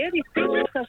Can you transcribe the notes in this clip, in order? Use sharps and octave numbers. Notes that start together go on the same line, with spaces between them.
A3 C4 F4 G#4 C#5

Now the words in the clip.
er í fyrsta